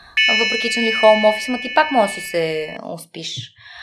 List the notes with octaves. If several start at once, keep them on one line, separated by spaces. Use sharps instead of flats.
A6 C#7 D#7 E7 F#7